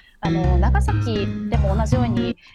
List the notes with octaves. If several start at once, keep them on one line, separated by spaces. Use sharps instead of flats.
E3
C2
G#2
G#3
C#2
A#2
A#3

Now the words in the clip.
あの、長崎でも同じように、